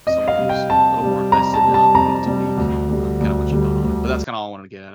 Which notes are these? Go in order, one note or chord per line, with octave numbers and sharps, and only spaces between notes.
F2 D#5
F5
C3 G3
G5
F2 A5
C3 G3
F2 A#5
A5
C3 G3
A5
F2 A#5
C3 G3
D2
D3 G3
D2
D3 G3
D2